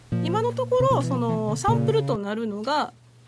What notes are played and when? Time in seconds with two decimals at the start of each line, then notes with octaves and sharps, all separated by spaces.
0.12 A#2 F3
0.80 C3
0.90 B2 F3
1.03 E3
1.10 F3
1.29 E3
1.49 D3
1.68 A#2 C#3